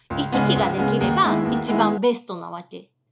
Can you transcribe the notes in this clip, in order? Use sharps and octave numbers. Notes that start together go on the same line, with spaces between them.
C#2
C#3 G#3 B3
C#2
C#3 G#3 B3
D#2
D#3 G#3 B3 E4
D#2
D#3 G#3 B3 E4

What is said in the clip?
行き来ができれば一番ベストなわけ。